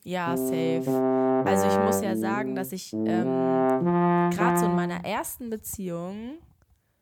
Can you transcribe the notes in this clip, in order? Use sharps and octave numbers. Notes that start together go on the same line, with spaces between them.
C3
C3
G2
A2
C3
A2
C3
F3
F3